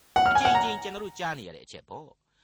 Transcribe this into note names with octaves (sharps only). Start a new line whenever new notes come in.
F#5
F6
G#5
F#5
A#5